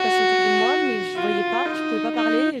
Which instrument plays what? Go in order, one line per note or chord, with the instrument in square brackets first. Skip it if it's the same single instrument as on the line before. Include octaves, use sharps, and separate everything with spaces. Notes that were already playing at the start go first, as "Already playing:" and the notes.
Already playing: [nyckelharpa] F#4
F4
D#4
D#4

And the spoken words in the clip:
passait autour de moi, mais je voyais pas, je pouvais pas parler et